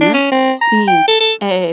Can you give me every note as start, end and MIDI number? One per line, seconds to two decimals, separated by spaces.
0.01 0.14 62
0.14 0.30 61
0.32 0.52 60
0.62 0.82 82
0.88 1.05 79
1.08 1.20 69
1.20 1.34 69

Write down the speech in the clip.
né? Sim, é,